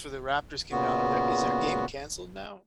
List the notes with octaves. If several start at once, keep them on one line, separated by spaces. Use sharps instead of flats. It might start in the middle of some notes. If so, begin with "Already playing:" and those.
A#2 C#3 B3 F#4